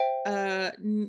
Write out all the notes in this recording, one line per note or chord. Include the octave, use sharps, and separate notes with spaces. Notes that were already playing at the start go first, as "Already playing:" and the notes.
Already playing: C5 E5 G5